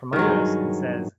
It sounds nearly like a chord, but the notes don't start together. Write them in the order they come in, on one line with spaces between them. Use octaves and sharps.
D#3 G2 F#3 G#3